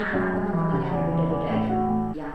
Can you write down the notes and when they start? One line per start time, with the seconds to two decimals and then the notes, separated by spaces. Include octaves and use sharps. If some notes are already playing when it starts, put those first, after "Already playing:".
Already playing: G#3
0.13 F#2
0.33 F#2
0.53 E3
0.72 C#3
0.91 E2
1.11 E3
1.30 E2
1.50 A2
1.69 F#4
1.89 A2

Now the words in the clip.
antar teman-teman yang berbeda-beda itu yang